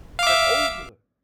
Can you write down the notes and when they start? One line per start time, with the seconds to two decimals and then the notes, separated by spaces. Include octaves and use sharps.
0.19 F5
0.23 D6
0.27 E5